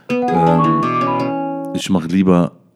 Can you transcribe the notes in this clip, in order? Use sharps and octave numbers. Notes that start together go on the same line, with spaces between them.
B3 B4
F#5
G#4
G#5
D4 A5
C#6
E3
C#6
B2 D6
D6
C#4
B5
C#4